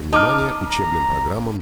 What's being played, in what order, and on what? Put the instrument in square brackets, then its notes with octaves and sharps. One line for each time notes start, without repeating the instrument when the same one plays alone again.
[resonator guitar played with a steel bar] D#4 [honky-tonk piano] A5 D6 F6
[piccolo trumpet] A#5